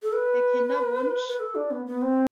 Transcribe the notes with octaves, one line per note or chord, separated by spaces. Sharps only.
A4
B4
B4
A4
D4
B3
B3
C4